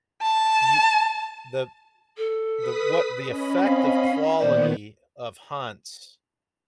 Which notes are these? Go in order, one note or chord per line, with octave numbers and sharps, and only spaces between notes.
A5
A4
B4 D#6 B6
C#4 D#5 B5
C4 F5
A#2 D#3 B3 C5 D5